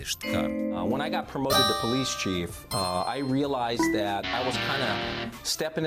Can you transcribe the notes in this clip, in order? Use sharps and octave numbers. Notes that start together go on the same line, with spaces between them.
A3 C4 D#4 B4 C5 D5
D5 D#5 G5
C6
E4 B6
F#2
A#2 G3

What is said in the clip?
este cargo. Uh, when I got promoted to police chief, uh, I realized that I was kind of stepping